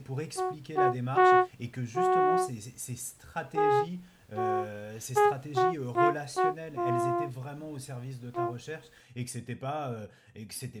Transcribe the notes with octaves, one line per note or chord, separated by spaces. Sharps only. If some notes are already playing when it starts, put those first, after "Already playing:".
F#4
F#4
F#4
F#4
G#4
F#4
G#4
F#4
F4
F#4
F4
F4